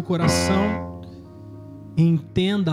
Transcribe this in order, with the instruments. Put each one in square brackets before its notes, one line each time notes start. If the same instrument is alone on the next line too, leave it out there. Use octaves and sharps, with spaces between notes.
[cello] F2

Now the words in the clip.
coração entenda